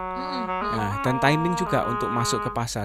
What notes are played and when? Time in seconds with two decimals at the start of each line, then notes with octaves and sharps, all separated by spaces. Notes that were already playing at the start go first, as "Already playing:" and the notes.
Already playing: F#3
0.47 F#3
0.62 G#3
0.77 A#3
0.92 C#4
1.07 A#3
1.66 G#3
1.81 G#3